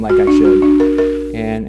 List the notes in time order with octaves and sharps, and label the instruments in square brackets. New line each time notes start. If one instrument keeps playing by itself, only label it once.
[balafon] F#4
D4
F#4
D4
A#4
A#4